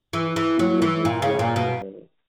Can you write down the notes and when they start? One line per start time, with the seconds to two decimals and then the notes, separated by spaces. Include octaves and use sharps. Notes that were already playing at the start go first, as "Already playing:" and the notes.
0.13 E3
0.36 E3
0.59 F#3
0.82 E3
1.05 A#2
1.22 C#3
1.39 A#2
1.56 B2